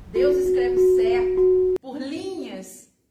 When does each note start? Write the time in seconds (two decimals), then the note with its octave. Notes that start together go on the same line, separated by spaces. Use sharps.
0.16 F#4
0.45 F#4
0.77 F#4
1.06 F#4
1.37 F#4